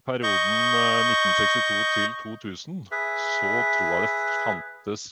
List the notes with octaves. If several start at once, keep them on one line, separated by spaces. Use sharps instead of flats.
D#5 C#6 G6
G#4 B4 E5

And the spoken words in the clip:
perioden eh, 1962 til 2000 så tror jeg det fantes